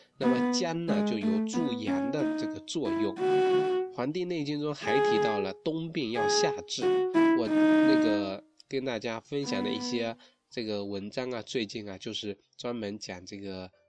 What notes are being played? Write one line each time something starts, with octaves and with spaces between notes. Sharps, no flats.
B3
G#3
A3
B3
C#4
D#4
E4
F#4
G#4
G#4
F#4
E4
D#4
B3